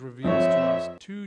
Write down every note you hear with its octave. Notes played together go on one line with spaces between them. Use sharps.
F2 C4 C#5 E5